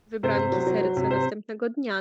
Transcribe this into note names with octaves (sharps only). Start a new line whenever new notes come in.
C3 C5
C3
F#3
F#3
F#3
C3
C3 C5